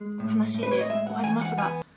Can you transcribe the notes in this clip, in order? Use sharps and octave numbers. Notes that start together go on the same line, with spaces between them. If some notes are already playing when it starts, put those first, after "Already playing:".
Already playing: G#3
A2
A2
B4
C#5
D#5
G#3 E5
F#5
E3 G#5
F#5
B3 G#5